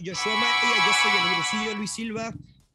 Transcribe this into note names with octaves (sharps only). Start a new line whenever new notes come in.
F#5 G#5 B5 C#6 D6 E6